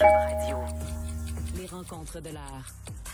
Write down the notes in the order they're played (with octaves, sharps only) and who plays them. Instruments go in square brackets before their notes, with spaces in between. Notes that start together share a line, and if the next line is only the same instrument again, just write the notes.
[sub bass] D#2 [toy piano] D#5 G#5